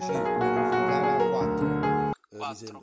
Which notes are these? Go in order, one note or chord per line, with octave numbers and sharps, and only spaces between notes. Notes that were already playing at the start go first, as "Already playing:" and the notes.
Already playing: F#3 G#5
A#4
B1
G#4
A#2
F#4
B1 G#4
F#4
F#3
G#4
B1 G#4
F#3 A#4
D2
D3
D2 G#4